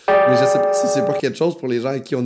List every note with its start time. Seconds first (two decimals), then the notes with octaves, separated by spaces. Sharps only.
0.08 G#4 D5 G5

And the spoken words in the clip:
Mais je sais pas si c'est pas quelque chose pour les gens avec qui on